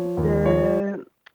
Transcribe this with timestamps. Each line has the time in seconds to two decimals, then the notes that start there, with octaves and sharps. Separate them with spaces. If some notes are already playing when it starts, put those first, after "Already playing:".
Already playing: F3 C#5
0.17 D#2
0.46 F3 C#5